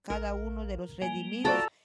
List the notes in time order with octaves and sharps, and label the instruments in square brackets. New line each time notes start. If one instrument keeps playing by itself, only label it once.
[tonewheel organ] A#1 [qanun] A#4
[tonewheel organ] G3 A#3 [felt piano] G#5
[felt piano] F4 F#4 D5 [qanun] A4 A#5 [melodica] A5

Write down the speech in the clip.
cada uno de los redimidos